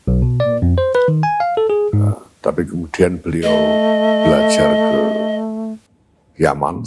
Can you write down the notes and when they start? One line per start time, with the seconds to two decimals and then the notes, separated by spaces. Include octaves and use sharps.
0.07 B1
0.22 B2
0.40 D5
0.62 F2
0.78 C5
0.95 B4
1.08 D#3
1.23 G#5
1.40 F5
1.57 A4
1.70 G#4
1.93 G#2
3.43 A3 D#5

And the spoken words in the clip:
Hmm tapi kemudian beliau belajar ke Yaman